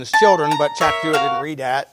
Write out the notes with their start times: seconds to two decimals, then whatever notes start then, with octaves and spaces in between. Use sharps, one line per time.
0.13 A5
0.51 A#5
0.81 A#4 C#5 E5
1.13 F#4 A#4 F5 F6